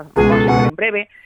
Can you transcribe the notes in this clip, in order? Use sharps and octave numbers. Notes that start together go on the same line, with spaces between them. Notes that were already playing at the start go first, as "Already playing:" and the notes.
C#2 B2 G#3 G#4
A4
B2 G#3 F#5